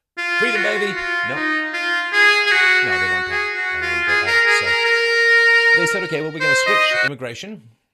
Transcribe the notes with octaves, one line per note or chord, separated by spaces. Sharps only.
F4
F4
F#4
F4
D#4
F4
G#4
G#4
F#4
F#4
G#4
F#4
F4
G#4
A#4
G#4
A#4
A#4
C5
D#5
F#4